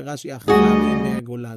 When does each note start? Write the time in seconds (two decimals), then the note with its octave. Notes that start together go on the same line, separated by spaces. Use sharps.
0.48 D2 G3 F#4 G#4 D#5